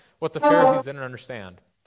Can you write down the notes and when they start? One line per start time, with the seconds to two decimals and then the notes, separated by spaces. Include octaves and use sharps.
0.42 D4
0.59 C4